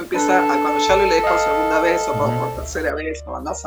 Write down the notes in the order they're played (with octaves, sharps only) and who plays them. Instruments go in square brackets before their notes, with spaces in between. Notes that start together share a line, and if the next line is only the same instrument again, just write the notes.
[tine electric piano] D4 B4 [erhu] A4
[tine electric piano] D#5 F5